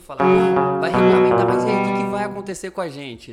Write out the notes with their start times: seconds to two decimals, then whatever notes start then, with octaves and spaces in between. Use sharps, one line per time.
0.20 C#3 F#3
0.56 C#3
0.93 B2 F#3
1.13 B2
1.31 A#2
1.48 B2
1.67 G3